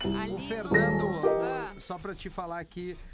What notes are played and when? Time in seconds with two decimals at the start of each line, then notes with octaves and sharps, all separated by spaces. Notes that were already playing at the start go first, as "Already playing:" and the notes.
0.01 C2 F#7
0.71 D#1 G#3 A4 A#6
1.23 G4 A#4 D#5